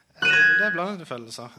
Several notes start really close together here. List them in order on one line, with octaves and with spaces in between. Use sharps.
F#6 D#7 E7 A#6 G#6